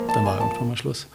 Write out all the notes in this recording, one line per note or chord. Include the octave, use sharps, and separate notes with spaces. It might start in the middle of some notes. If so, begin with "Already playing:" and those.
Already playing: G#2 F3 A#3
A5
G#5
A5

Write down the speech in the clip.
dann war irgendwann mal Schluss.